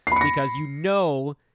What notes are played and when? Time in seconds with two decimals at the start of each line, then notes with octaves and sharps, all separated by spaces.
0.07 C7
0.12 B5
0.16 C#7
0.21 A#6